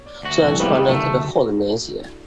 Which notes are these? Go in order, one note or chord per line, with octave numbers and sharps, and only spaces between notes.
D2 F#4
F1 C2
D#3 G3 G#3 F4 B4
F#1 D2 A3